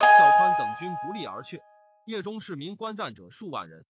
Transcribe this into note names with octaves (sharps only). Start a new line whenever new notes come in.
D#5 G#5